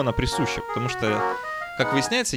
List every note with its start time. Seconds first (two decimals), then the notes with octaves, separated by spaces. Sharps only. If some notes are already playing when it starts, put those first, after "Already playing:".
Already playing: A#4
0.31 A#3 C#4 F#4
0.69 G#4
0.88 F#4
1.05 F#3 A#3 C#4 F#4 G#4
1.19 A#4
1.30 B4
1.43 D#5
1.61 F5
1.80 G#3 B3 D#4 F#5
1.92 A#5
2.05 G#5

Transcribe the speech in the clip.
она присуща. Потому что, как выясняется,